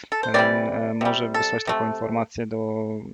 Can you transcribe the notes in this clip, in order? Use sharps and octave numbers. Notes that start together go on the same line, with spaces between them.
A4
C5
C3 E3 G3 D5
C3 G3
A4
C3 A3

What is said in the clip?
E, może wysłać taką informację do